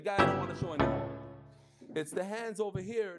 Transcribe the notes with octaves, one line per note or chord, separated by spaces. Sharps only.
G1 C#3 F#3 E4 G4 E5
C#2 A2 A3